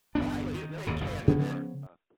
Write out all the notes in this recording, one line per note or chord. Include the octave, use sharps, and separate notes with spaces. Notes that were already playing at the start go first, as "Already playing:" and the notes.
G1 E2 B3 D4
D#3
D#2 G#2 C#3
G1 F2 B2
C#3 F3 B3 C#4